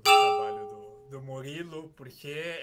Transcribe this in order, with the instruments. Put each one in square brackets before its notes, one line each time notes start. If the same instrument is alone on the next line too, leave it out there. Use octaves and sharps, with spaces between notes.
[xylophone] G#4 G5 D6 E6 E7 F7